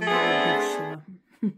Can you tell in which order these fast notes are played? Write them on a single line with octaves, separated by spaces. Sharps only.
A3 G#4 B3 C4 D4